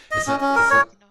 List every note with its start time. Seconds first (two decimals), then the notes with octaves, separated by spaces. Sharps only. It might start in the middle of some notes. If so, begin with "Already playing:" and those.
0.11 D#5
0.27 C#4
0.41 C#4
0.56 A#4
0.71 C#5